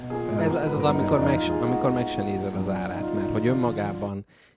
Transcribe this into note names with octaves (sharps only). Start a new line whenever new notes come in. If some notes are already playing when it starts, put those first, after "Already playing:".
Already playing: B2
A#2 G#4
G#3
A#4
B3
G#3 B4
B3 A#4
D#4
A#2
D4
A#2 D#4
F4
G#3
G#4
G#3 F#4
B3
B3
A#2
F#3
F#2
D4
F#2
F#2 D#4
F4
F#2
D#4
D3
D3 F4
D3
D3